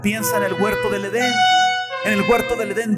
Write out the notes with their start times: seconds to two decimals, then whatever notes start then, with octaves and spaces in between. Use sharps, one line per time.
0.21 B4
1.21 F#5
1.92 C5